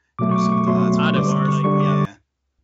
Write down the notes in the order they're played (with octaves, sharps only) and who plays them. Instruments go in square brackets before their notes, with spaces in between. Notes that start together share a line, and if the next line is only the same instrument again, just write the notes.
[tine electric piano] B2 F#3 A3 D6
C#6
D6
C#6
B2 F#3 A3 C6
D3 G3 D6
C#6
C#6
D3 G3 C#6
D6